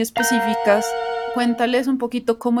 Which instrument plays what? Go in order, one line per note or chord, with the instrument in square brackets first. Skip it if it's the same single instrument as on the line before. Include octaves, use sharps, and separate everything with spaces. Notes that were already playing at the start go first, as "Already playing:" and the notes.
[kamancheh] A#4 F#5 [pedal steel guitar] F5 A#5 G6